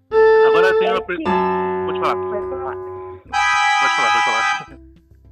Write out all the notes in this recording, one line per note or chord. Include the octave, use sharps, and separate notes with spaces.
A4
F#2 A5 E6
G5 G#5 B5 D#6 E6 G6